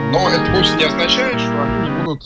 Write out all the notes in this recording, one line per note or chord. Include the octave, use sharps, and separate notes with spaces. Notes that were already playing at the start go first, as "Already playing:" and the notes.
Already playing: C#3 A#4
D#3 G3 A#3 D#4 G#4
G3 A#3 C#4 E4
A#2 G3 A#3 E4
C#3 G3 B3 D#4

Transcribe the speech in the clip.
но это вовсе не означает, что они не будут